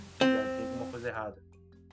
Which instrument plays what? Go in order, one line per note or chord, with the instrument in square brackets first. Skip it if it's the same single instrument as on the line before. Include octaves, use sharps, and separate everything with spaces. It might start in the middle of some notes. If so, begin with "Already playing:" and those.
[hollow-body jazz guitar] C4